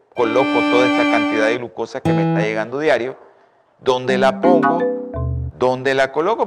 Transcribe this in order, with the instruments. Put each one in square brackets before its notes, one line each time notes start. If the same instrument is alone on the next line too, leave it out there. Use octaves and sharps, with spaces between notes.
[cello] D4 G5
[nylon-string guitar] E3
[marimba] G3
A#3 C4 D4 G4
F5 G#5 B5 C#6 D#6 F#6
B4
D#2 B2